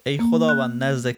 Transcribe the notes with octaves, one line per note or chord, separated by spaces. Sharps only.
A#3
F#6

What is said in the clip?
ای خداوند نزد